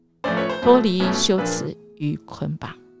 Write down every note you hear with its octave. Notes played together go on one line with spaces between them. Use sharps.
A2 F3 A3 C#4 C5 D5
B4 C#5
C5
B2 F#3 A3
C2 B2 F#3 A3 C#4
A#2 F3 A#3 D4 B4